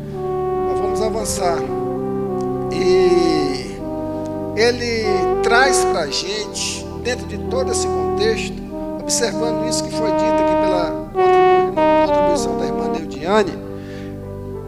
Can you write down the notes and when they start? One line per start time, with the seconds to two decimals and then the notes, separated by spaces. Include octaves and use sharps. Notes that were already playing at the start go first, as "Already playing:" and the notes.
0.14 F#4
1.36 G4
1.68 F#4
1.98 G4
2.28 F#4
3.81 D#4
5.04 F#4
5.34 G4
5.65 F#4
7.48 F#4
8.70 D#4
9.02 D4
9.32 D#4
9.93 D#4
11.16 F#4
11.77 D#4
12.08 D4
12.38 A#3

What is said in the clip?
Mas vamos avançar. E ele traz para a gente, dentro de todo esse contexto, observando isso que foi dito aqui pela contribuição da irmã Neudiane,